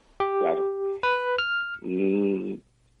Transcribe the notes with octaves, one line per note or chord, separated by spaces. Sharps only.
G4
B4
F6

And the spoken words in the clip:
Claro. Mm,